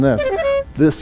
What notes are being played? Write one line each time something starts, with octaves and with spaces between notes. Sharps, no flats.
D5
C5
G4
E5
C#5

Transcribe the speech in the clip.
this. This